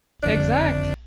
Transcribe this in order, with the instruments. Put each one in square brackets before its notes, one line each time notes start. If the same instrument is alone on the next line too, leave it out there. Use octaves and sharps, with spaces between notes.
[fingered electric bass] F#1 F2 D3 [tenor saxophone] D4